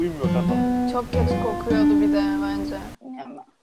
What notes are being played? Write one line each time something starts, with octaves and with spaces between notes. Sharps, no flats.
F3
B3
E2
F4
D4